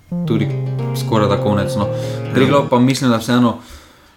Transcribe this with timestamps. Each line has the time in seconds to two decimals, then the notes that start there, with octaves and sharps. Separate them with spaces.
0.12 F3
0.25 D#3
0.37 C#3 G3
0.50 C3 G#3
0.66 G3
0.79 G#3 A#3
0.99 A#3
1.16 C4
1.29 F3
1.37 G3
1.58 F3
1.64 C#3
1.72 C3
1.80 A#2 D#3
2.02 C#3
2.25 D#3
2.38 C#3
2.45 D#3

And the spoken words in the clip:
tudi skoraj da konec. No. Tri ja. glav pa mislim, da vseeno,